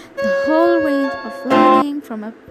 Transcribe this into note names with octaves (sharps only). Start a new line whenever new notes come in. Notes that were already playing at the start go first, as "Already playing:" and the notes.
C#5
F5 A5
A3 C4 F4 C5 E5 A5